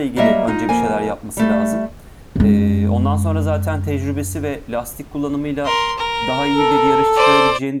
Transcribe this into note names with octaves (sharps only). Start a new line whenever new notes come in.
F#3 G3 A#3 D#5 E5
D#4 F4
F2 A#3 G#5
G3 A3
F#2 G#3
A#4 C6
A#4
A4
C5 D5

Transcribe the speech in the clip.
ilgili önce bir şeyler yapması lazım. E, ondan sonra zaten tecrübesi ve lastik kullanımıyla daha iyi bir yarış çıkarabileceğini